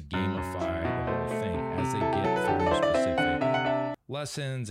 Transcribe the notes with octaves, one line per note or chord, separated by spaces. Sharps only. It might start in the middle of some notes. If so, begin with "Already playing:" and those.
F#2
F#2
E4
B2
A3 C5
A3
C3
C3
E4 A4
G4
F#3 A4
B4
A4
D3 G4
A4
D5
E4 C5
D5
C4 E5
D3 F#5
C3 E5
F#5
D4 E5